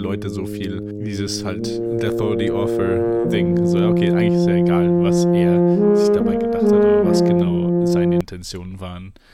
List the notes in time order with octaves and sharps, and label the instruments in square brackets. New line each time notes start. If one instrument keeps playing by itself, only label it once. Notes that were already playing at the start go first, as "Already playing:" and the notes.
Already playing: [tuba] G#2
A#2
F3
G#3
A#3
G#3
F3
F3